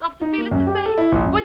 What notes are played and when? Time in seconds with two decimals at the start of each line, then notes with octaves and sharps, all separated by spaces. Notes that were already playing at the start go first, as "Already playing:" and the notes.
0.21 D#4
0.38 A#3
0.51 F#2
0.67 G4
0.86 A4
0.98 E4
1.12 A#1
1.24 F#2